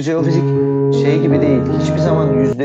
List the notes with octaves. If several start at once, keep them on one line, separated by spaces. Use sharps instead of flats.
C#3
C#3
A#3
F2
D#3
G#3